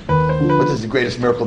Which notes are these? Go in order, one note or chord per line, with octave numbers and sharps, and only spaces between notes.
D#2 B4
C5
D3 F3
B4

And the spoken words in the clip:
but this is the greatest miracle.